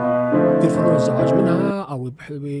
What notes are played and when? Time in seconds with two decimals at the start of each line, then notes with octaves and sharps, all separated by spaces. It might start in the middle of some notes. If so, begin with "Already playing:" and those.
Already playing: B2 B3 F4 B4
0.31 D3 F3 A3 C4 E4
0.75 B2 A3 C4
1.18 C3 E3 A3 C4 E4